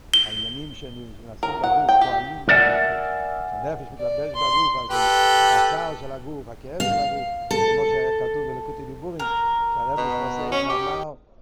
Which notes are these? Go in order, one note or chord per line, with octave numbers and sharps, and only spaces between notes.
G7
A#4
F#5
G5
G4
A#4 D5 E5 F#5 G#5
D5
C6
G4 A4 B4
F5
A4
A#4
B2
C#4
G4